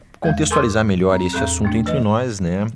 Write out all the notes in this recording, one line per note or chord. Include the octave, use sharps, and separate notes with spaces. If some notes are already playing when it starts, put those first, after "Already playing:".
E2 G#3 F5 G6
A4 A#4 G#5 C6 D6 E6
C4
E2 A#2 F#3 C4 A4 F#6
A3 D4
E3 B4 D#5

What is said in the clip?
contextualizar melhor este assunto entre nós, né?